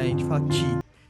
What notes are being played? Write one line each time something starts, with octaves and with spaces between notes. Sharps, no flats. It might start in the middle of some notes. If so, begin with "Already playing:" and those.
Already playing: F2 D3 F3 F4
F2
D3 F3
F2 F4